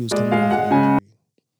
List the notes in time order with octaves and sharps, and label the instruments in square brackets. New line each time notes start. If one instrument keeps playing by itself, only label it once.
[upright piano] G#3 D5
G#3 F5
G#3 F#5
C#3 G#5